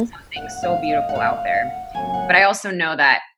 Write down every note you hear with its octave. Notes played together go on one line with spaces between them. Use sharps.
F#5
F5
D#5
F#5
F5
F#5
C#3 F#3 A#3 C#4 G#5
F#5